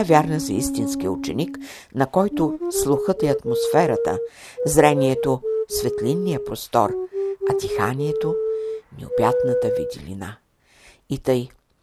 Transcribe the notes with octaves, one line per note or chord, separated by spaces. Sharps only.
C#4
D4
D#4
F4
G4
G#4
A4
A#4
B4
C5
B4
C5
A#4
A4
G#4
F#4
G4
G4
G4
G#4
A4
B4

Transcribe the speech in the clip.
е вярна за истински ученик, на който слухът е атмосферата, зрението– светлинния простор, а диханието– необятната виделина. И тъй,